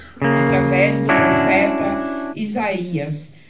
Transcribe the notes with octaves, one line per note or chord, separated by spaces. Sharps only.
C#3 A#3
C#4 D4 E4 F#4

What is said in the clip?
através do profeta Isaías